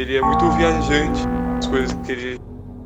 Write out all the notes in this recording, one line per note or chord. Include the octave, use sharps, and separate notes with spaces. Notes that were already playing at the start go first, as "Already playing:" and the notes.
A#1 A#3 G5 A5 C#6
B3